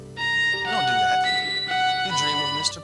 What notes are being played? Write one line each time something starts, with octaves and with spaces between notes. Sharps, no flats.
A#5
F#5
B6
F#5
B5